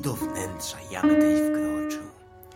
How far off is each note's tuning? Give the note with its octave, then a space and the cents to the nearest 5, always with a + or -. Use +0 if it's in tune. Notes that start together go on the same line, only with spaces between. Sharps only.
D#4 +0
D#4 -45